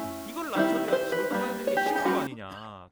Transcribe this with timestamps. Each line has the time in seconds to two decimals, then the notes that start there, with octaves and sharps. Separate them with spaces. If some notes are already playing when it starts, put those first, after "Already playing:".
Already playing: A3 C#4 E4
0.55 D#3 G3 C4 E4
0.88 B4
0.93 C5
1.12 B4
1.30 G3 A#3 C#4
1.67 C#5
1.77 G4
1.86 G#4
1.95 G4
2.05 G3 A#3 C#4 F#4